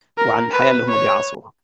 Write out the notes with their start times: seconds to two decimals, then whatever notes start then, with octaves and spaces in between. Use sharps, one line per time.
0.18 A#4
0.53 B4
0.88 C#5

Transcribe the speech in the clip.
وعن الحياة اللي هم بيعاصروها.